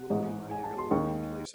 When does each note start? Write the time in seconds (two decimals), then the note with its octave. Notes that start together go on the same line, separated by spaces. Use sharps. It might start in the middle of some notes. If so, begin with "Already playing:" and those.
Already playing: F#5
0.10 A1 G#2 E3 G#3
0.51 G#5
0.64 A5
0.78 C6
0.91 D#2 D#3 G#3 C#6